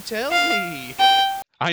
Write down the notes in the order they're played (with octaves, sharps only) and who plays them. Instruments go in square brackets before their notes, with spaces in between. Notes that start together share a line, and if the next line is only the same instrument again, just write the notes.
[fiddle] F5
G5